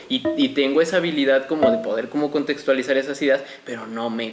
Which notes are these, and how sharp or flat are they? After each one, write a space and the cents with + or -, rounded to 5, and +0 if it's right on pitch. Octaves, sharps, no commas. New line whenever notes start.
E4 +0 D#5 -15
A#3 -25 B4 +20 E5 +0